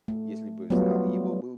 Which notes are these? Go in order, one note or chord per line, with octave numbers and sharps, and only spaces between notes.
A3
F#3 G3 A3 B3 F4